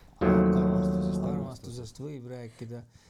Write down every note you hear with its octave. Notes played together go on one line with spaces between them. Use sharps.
D#2 D#3 F3 F#3 A3